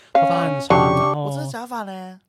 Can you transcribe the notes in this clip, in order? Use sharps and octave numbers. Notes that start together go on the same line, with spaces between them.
C#4 F5
F2 C#3 F#3 D4 G4 C6 C#6